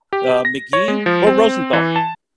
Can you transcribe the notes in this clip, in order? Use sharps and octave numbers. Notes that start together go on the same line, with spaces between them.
G4
A#6
C#5
G#3
F3
C4
E3
A5